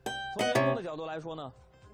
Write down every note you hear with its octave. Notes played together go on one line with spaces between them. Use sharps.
G5
D#5 F#5
C3 C#4